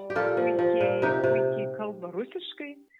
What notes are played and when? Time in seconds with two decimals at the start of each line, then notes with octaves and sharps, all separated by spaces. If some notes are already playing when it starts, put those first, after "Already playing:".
Already playing: G3
0.10 G4
0.15 A#2 F4 A4
0.37 F3
0.59 F3
0.81 A#2
1.02 C3 D#4 G4
1.24 C3